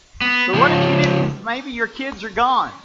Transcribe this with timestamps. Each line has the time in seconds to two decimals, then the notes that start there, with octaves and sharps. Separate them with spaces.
0.21 B3
0.54 C#2 F3